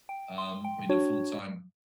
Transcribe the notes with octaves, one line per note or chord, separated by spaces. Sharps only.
G5
C6
G5
D4 F#4 C#5